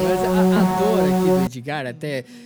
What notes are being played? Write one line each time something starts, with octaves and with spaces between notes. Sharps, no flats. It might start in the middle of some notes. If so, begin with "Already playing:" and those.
Already playing: F#3
A3
F#3